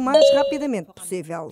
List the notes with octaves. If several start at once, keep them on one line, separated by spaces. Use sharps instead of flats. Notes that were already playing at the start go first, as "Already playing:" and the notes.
D#5
C#5